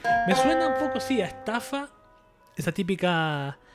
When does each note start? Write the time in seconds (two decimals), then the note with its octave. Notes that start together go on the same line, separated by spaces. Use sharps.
0.04 A#3
0.31 C4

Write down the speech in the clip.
Me suena un poco, sí, a estafa. Esa típica